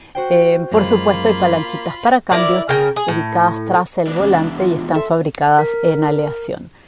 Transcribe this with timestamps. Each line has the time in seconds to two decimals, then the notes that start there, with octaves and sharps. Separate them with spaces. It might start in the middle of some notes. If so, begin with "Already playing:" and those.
0.15 F#4 C5 G5
0.71 F#2 G#3 A#3 F4 B5
2.31 E4 F4 A#4 D5
2.69 C#3 A#4 G5
2.96 G#4
3.08 A2
4.07 E2 D4
4.20 C#2
4.59 F4
4.96 A4 E5 C6
5.59 A#4